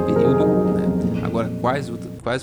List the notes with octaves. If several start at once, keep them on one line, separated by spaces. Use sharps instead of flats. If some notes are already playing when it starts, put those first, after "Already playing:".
Already playing: F2 D#3 F#3 G#4 C5
C3
A#4
C3 G#4
F#3 D#4
F#3
F2
F2
A#2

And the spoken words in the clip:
período. Né? Agora, quais, quais